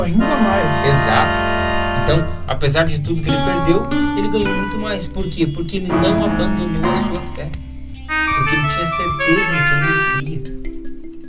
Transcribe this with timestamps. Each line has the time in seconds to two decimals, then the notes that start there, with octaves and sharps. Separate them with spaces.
0.20 G3 A3 F4 D#5 F6
3.29 C#4
3.91 D4
4.45 B4
5.89 A1 F2 C#3 E3 E4 D#6
6.26 G#2
6.83 G#1 C#2 A#2 A#5 C6
8.10 D#4
8.27 D6
8.46 A4
8.64 E5
8.92 D6
9.20 C#5
9.36 A4
9.52 F4
9.82 G4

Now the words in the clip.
ainda mais. Exato. Então, apesar de tudo que ele perdeu, ele ganhou muito mais. Por quê? Porque ele não abandonou a sua fé. Porque ele tinha certeza em quem ele cria.